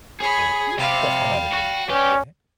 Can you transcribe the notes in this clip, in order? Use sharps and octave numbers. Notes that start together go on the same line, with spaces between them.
G#4 C#5 G#5 B5
C3 F5 G5 B5
F#4
C#4 G4 B4 D5